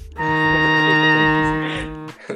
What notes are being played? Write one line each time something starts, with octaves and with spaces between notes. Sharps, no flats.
D#3 A#5